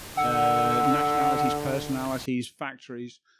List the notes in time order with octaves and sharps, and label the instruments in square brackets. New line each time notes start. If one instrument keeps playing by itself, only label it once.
[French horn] D3 [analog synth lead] F#5 [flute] E6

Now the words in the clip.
uh, nationalities, personalities, factories